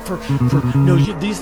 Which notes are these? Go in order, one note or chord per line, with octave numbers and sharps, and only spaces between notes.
C#3
B2
C#3
B2
C#3